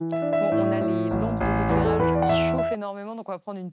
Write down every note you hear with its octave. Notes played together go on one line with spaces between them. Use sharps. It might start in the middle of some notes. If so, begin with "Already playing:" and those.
Already playing: E3
E5
D4
E5
A2
A2
A1
A1
E2 B4
A4
E2 B4
D5
F#5
E2 E5
E5